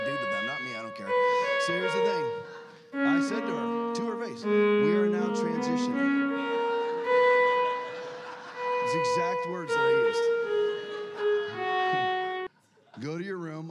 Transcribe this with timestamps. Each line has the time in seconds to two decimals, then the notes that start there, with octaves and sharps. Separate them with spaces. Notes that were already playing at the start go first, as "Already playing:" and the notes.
Already playing: C#5
1.07 B4
1.43 C#5
1.81 A#4
2.94 C#4
3.30 A#3
4.43 G#3
5.18 A#3
5.55 B3
5.92 C#4
6.31 A#4
7.05 B4
8.55 B4
9.68 A#4
10.05 A#4
10.43 G#4
11.17 G#4
11.55 F#4